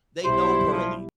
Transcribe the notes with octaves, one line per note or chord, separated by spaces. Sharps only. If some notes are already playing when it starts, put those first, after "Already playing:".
B1 G3 E4 C5
F3